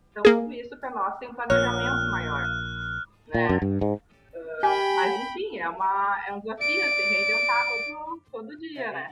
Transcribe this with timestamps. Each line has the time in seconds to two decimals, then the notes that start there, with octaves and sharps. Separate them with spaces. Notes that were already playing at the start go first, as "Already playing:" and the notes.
0.25 A#3 G#4
1.50 A#1 A#2 C#5 F6 F#6
2.45 F#6
3.34 A#2
3.49 F#2
3.62 G2
3.81 G#2
4.63 G4 G5 G#5 B5
6.60 D5 D7